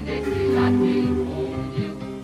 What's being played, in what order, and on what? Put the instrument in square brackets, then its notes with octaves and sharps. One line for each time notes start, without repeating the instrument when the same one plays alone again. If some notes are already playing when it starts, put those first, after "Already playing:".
[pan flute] C#4 [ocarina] G4
[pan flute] B3